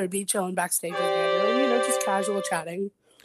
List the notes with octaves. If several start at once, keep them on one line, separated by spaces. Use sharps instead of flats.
G4 C5 D5